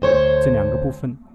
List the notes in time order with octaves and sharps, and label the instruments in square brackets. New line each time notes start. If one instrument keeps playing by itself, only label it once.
[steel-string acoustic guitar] D2 C5 C#5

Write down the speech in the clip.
这两个部分，